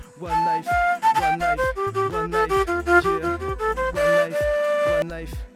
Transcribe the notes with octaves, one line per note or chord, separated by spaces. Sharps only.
A5
F5
A5
A5
G5
F5
C5
G4
G4
A4
A4
G4
F4
F4
G4
F4
G4
A4
C5
D5
D5